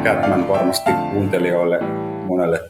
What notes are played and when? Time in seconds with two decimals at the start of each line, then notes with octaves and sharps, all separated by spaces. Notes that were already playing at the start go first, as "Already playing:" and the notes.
Already playing: F2 D3 F3 A3
0.23 D5 F5
0.54 E5 G5
0.86 F2 D3 F3 A3 F5 A5
1.81 A2 E3 G3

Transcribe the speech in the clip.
Capman varmasti kuuntelijoille monelle